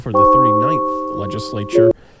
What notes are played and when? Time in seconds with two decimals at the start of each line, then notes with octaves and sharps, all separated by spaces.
0.12 D#4 G4 C5 G5 C#6
1.73 F4 G#4 C#5